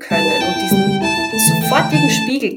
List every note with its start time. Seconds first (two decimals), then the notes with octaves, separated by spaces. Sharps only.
0.11 G3 A5
0.25 B4
0.40 E4 G5
0.56 E4
0.71 G3
0.87 G3
1.02 E4 A5
1.17 E4
1.32 A3 A5
1.47 E3
1.63 A3 G5
1.78 E3
1.93 E3 A5
2.07 A3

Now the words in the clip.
können und diesen sofortigen Spiegel